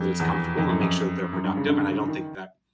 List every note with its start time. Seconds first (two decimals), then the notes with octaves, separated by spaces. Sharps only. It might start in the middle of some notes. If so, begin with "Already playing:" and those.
Already playing: F2
0.20 E2
0.58 F2
0.69 F#2
0.81 F2
1.33 F#2
1.44 G2
1.57 C#3
1.70 D3
2.08 D#3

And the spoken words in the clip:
that it's comfortable and make sure that they're productive. And I don't think that